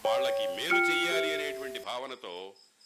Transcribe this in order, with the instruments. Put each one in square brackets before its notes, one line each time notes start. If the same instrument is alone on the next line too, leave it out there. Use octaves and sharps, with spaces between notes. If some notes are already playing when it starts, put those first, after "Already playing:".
[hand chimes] C#5 [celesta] G5
[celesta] F4 G5 [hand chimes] F6 C#7
[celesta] G4 E5